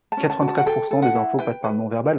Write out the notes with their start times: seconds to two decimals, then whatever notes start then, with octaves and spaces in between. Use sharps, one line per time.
0.12 A5
0.17 C#4
0.30 A5
0.42 F#4
0.48 A5
0.57 F#5
0.66 A4 G5
0.91 A4
1.02 F#5
1.15 E4
1.39 B4 G5
1.64 B4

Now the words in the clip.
93% des infos passent par le non-verbal.